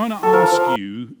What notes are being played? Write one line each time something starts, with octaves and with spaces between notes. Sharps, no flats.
A4
F3 A#4
F3